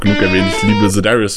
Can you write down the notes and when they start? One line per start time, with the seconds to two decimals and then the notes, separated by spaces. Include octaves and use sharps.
0.07 D4
0.23 D#4
0.38 E4
0.54 A4
0.69 A#4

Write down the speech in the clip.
genug erwähnt. Ich liebe Zedarius